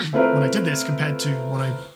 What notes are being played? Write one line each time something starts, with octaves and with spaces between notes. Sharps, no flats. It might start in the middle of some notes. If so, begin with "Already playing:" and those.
A3 C4 E4 F4 A#4 B4